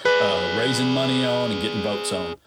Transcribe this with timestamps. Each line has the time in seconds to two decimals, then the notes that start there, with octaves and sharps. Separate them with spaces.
0.05 G#4 B4 D5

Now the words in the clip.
uh, raising money on and getting votes on.